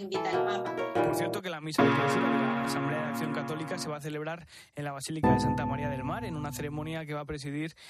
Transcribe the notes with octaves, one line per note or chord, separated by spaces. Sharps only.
E3 A4
B2 A#3
E4
A#4 C#5
A#2 D#3 E3 G3
A#2 C#3
C2 G#2 B2 B3 A5